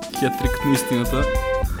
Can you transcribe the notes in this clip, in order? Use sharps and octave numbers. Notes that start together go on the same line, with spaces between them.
B4
C5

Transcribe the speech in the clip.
хетрик на истината.